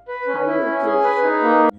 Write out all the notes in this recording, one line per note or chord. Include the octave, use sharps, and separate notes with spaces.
B4
C#4
E4
C#4
G#4
B4
D#4
A#3